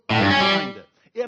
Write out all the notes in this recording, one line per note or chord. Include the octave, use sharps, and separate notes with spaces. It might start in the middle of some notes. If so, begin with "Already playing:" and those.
A2
G2
C#4
G3